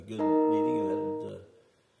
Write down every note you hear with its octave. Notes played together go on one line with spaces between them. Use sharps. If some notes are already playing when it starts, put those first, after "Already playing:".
D#4 A#4 D#5 A#5